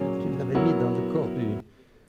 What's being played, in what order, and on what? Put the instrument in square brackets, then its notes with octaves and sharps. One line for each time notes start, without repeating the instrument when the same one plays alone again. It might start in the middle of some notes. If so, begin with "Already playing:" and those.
Already playing: [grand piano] A#2 F#3 A#3 C#4 G#4
F#3 B3 E4 A#4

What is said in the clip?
tu l'avais mis dans le corps du.